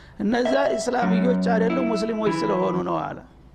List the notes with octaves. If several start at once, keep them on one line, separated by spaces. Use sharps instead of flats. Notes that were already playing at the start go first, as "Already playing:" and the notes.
E5
F#2
E4
E3